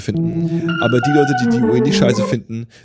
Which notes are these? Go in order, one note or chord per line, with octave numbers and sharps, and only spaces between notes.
E3
E3
F6
F#5
A#3
A4
G3
C5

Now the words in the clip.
finden. Mhm. Aber die Leute, die die EU nicht scheiße finden,